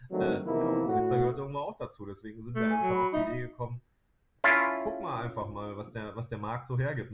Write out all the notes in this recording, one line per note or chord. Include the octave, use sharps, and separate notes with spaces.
D3 D#3 F#3 G3 A3 C4
E2 C3 D#3 F3 A#3 E4
A2 F#4
A3
G#5
F#3
B5
D#4 E5
C#4 E4 F4 A4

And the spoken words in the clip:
Äh, ja, und Flitzer gehört irgendwo auch dazu. Deswegen sind wir einfach auf die Idee gekommen, guck mal einfach mal, was der, was der Markt so hergibt.